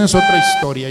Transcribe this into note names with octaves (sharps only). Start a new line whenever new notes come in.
G5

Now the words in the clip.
es otra historia,